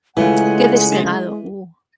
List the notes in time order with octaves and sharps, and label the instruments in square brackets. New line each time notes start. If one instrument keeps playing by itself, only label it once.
[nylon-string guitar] C#3 A3 F4 [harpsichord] E3 [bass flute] G#3 [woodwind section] C#4 F#5 G#5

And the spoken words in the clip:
Qué despegado. Sí, uh.